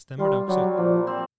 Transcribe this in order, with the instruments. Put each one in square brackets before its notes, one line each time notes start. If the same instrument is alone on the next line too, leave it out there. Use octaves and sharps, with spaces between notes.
[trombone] G3 [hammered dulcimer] F4
[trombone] F#3 [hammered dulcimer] G3
[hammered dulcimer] A#2 [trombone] F3
[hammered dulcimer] C4